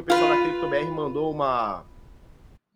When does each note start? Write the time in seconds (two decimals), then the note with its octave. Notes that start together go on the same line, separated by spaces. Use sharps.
0.10 F4 B4